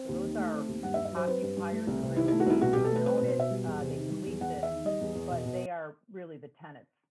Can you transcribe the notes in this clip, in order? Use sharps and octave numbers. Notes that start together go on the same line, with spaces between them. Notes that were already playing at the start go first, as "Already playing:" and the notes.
Already playing: C4
D#2
D#3
A3
C4
D#2
G2 F#5
E5
G2
E5
F#3 C5
C4 B4
G2
G2
A3
C2
C3
D#3 E4
A3 E4
F#4
C2 E4
B2 F#4
B2 G4
A4
A3 B4
C4 B4
B2 B4
C5
B2 E5
G3
E2
C3
D#3
G3
E2
E2 F#5
E2
E5
D#3
G3 D#5
E2
E2
B2
B2